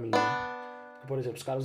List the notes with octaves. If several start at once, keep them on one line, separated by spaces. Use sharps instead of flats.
B3 D4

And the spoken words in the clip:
mim, né? Porque, por exemplo, os caras